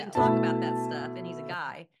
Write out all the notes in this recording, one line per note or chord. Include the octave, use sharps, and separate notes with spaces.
B2 A3 E4 A5